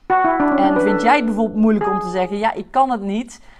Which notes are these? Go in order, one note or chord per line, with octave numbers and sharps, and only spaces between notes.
F#4
E4
D4
C#4
D4
B4
A4
G#4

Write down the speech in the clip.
En vind jij het bijvoorbeeld moeilijk om te zeggen: ja, ik kan het niet,